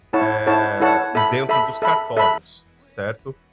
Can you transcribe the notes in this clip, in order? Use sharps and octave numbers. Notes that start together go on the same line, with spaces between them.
E4 A4 C#5 F#5 A5
E4 A4 C#5 F#5 A5
E4 A4 C#5 F#5 A5
A4 E5 B5
A4 E5 B5
A4 E5 B5
A4 E5 B5